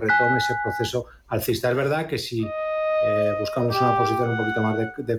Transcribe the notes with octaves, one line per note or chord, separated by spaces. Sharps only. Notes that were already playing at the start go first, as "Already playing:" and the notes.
G#5 F#6 B6
D#5
G4
F#5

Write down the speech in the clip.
retome ese proceso alcista. Es verdad que si eh, buscamos una posición un poquito más de,